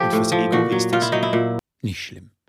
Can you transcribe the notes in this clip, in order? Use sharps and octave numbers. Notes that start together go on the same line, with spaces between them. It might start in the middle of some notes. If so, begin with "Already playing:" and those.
Already playing: F3 G4 A4
A2
F3
A#2 F#4
F#3
A#2 F4
E4
F#3 D#4
E4
A#2